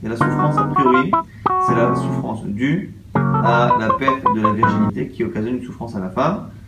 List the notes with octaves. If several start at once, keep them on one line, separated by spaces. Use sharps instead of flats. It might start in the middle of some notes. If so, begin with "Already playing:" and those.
D3 G3 B3 D#4 F4
F#4
G#4
F#4
E4
F4
E4
G4
F#4
C3 F3 A3 C#4
C#3 F#3 A#3 C#4 G#4
A4
B4
A#4
B4
C5
C5
B4
C5
A2 F#3 A3 C4 D#4 B4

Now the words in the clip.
Et la souffrance, a priori, c'est la souffrance due à la perte de la virginité qui occasionne une souffrance à la femme.